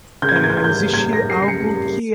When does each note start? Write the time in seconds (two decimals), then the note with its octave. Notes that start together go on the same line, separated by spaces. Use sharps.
0.22 C#3 G6
0.29 G#6
0.36 G6
0.44 G#6
0.47 C#3 G6
0.57 G#6
0.64 G6
0.70 G3
0.94 G3 G#6
1.13 A#6
1.18 G3
1.30 C7
1.42 C#3 C7
1.48 C#7
1.66 G3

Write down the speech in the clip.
é, existe algo que